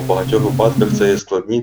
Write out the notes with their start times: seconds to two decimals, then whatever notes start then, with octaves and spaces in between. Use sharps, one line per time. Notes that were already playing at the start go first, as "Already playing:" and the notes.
Already playing: C3
0.26 C#3
0.39 C3
0.52 C3
0.65 C#3
0.78 G#3
0.92 G#3